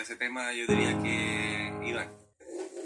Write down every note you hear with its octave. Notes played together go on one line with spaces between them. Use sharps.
E2 G#2 C#3 G#3 C4 D#4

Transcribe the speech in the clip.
ese tema yo diría que Iván,